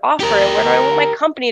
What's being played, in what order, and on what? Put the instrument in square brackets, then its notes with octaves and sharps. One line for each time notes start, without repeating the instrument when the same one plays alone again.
[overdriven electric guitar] G4 A#4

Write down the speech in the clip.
offer and where do I want my company